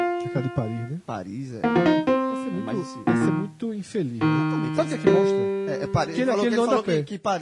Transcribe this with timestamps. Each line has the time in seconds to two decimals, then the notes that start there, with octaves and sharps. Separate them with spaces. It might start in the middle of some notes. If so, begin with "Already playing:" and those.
Already playing: F4
1.64 A#3
1.76 F3
1.86 D#4
2.07 C4
3.07 A#2
3.21 D#3
4.21 D#3
5.07 G3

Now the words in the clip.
Aquela de Paris, né? Paris é. Essa é Mas muito, esse- essa é muito infeliz, né? Exatamente. Sabe o que é que mostra? É, é Paris, Que ele, ele falou, que que ele falou que, que Paris.